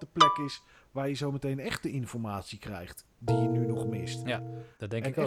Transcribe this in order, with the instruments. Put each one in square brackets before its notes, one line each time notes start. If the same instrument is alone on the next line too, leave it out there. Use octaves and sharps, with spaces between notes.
[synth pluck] B5 D6
[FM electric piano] B2 E4 A4 A#4 F5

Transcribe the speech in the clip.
de plek is waar je zo meteen echte informatie krijgt die je nu nog mist. Dat denk en ik ook.